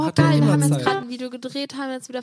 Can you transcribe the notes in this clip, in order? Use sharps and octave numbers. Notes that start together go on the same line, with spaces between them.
D3
G4